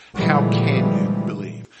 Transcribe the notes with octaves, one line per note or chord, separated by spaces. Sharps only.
A#2 D3 E3 F3 G3 G#3